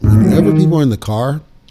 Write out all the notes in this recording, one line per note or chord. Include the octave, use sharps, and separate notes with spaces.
G#2
A2
F#3
G2
D#3